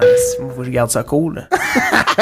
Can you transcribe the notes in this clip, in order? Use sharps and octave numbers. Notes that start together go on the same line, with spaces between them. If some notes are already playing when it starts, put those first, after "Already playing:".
B4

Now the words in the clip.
hein. Moi, faut que je garde ça cool.